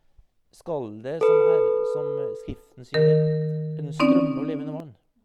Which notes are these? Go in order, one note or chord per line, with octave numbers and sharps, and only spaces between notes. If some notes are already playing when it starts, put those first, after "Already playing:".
A4 B4
D#3 A#4
C4 C#4 D#4 D5